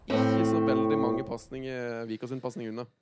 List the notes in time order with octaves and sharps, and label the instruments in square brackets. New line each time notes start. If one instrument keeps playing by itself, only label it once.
[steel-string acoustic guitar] A2 C4